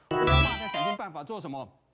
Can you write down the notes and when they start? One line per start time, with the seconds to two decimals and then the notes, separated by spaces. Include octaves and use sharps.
0.11 D#3 E4 F#4
0.27 D2 C#3 E4 E5 D6 E6
0.44 G5 B5
0.74 D#5 F5 C6